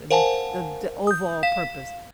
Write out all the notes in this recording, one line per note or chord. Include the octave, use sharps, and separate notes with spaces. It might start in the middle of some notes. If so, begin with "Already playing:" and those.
A#4 C5 F5 F#5 G#5 A5
D#6 G6
F5 B6 E7